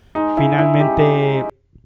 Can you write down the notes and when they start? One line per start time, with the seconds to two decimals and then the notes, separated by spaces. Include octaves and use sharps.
0.15 G#3 D#4
0.37 C#3 E4
0.58 C#3 E4
0.80 G#3 G4
1.00 D#4 G4
1.23 G#3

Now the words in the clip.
finalmente